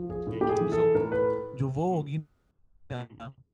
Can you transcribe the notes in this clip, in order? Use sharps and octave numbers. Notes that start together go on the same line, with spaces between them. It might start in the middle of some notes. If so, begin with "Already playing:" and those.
Already playing: F3
G#4
A2
G4
G#4
E3
A4
A2 A#4
B4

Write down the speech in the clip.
ٹھیک ہے۔ سو جو وہ ہوگی